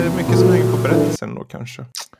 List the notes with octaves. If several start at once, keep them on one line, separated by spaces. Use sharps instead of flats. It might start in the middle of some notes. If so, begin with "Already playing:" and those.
Already playing: E2 C3 E3
A#2 F#3 A3
E3 A3 D4